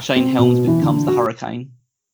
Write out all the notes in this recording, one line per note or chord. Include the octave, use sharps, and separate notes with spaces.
C4
B2
E3
D3
F#4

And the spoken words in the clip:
Shane Helms becomes the Hurricane,